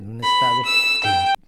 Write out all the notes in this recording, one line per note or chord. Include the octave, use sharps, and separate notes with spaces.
B5
E6
G5